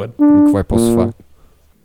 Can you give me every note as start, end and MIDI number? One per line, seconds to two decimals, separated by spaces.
0.20 0.53 62
0.73 1.05 46